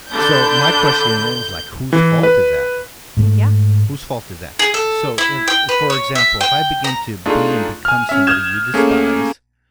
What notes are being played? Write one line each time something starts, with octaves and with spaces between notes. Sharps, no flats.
D3 D4 B5 G6
E3
B4
G#2 A3
G#4
A4
E4
G5
B4
C#5
E5
G5
A#5
A3 D4 D#4 F4 G#4
G#5 F6
C#4 E5
D#6 F6 G6 G#6 E7
A3 A#3 C#4 G#4